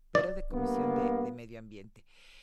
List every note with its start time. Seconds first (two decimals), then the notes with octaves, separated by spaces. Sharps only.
0.15 D5
0.52 G2 A#3 B3